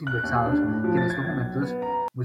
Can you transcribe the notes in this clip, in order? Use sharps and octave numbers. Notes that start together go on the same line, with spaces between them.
F#6
D#2
D4
A2
F3
A6
G#6
B1
B3
A#5